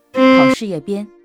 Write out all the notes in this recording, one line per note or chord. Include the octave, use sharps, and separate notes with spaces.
C4